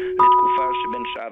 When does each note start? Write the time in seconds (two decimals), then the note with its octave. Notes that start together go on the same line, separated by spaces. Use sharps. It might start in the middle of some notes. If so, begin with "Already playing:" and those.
Already playing: F#4
0.19 B5 D#6